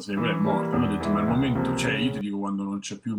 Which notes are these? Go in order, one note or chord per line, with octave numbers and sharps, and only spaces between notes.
E3
G3 A#3
E2
E3 G#3 E4
C#2
C3 F3 A#3
C#3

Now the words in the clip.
se quella è morta. Lui ha detto ma il momento, cioè io ti dico quando non c'è più il